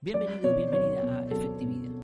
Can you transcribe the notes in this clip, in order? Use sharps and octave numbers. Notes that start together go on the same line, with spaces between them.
F#3 D5
B2 C#5
F#3 C#5
B2
F#3 A4
B2